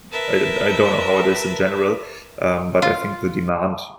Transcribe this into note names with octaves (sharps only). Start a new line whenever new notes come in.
A#4 B4 E5 A5
F4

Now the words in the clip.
I, I don't know how it is in general, um, but I think the demand